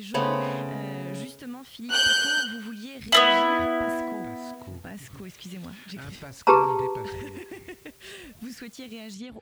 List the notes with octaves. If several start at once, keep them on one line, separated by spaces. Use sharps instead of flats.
C#3 A3 B3 C4
F#6 G6
B3 C4 E4
G4 G#4 B4 A5 A#5